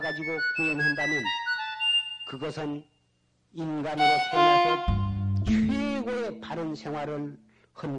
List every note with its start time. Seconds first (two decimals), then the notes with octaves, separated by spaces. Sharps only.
0.01 A6
0.22 C#7
0.37 F#6
0.55 E7
0.79 G#6
0.98 B6
1.25 A#5
1.46 F#6
1.58 A5
1.80 F7
3.99 F#5
4.33 F4
4.88 G2
5.46 A3 E4